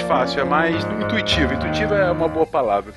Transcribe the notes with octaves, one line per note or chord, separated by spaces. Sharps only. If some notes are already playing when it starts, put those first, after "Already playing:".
Already playing: F3 A#3 D5
C#4
F3
G#2
G#2
D#2
D#3
D#3